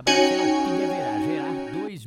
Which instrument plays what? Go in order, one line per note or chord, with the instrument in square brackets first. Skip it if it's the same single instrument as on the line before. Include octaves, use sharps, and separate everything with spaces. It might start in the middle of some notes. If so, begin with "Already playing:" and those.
[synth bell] C#4 D#4 F#4 C#5 G5 G#5